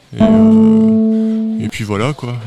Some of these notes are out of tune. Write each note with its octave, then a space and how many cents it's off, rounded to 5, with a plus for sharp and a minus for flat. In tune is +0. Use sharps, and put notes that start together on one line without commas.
A3 +5